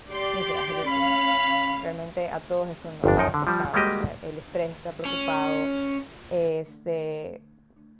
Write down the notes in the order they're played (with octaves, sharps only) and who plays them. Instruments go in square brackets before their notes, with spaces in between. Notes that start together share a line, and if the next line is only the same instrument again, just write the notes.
[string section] G4 D5 C6
[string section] C#4 F5 [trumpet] B5
[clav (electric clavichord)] G1 F2 D4
F#2 F3 D#4 G5
D3
F3 G3
G3 G#3 A#3 F#4 G4 D#5
[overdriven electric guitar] C#4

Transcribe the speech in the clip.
ni serás el último. Realmente a todos eso nos ha afectado. O sea, el estrés, estar preocupado, este,